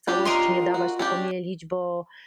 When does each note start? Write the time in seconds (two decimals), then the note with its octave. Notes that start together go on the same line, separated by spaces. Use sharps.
0.08 C#4 D4 F4 G4
0.25 A#4 D#5 C6
0.74 F#4
0.99 C#4 D4 G4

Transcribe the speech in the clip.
całości nie dawać, tylko mielić, bo